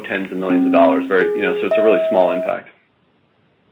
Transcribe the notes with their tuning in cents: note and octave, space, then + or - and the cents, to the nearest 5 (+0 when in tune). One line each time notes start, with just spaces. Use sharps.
C4 +40
G#4 +5
E5 -40